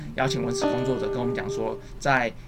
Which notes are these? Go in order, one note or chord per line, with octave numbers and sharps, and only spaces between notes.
G4
D4 D#4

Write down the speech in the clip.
邀请文史工作者跟我们讲说，在